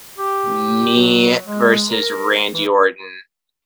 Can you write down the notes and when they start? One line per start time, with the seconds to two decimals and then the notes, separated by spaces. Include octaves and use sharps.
0.18 G4
0.96 F#3
1.46 G#3
1.90 A#4
2.53 E3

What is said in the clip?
me versus Randy Orton,